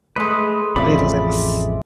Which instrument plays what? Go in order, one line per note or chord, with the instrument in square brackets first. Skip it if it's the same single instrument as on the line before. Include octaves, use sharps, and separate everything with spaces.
[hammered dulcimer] G#3 D#5 [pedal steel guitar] A3 B4
[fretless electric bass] A1 F2 C#3 [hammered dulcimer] D5 E5 [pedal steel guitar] B5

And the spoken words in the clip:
ありがとうございます。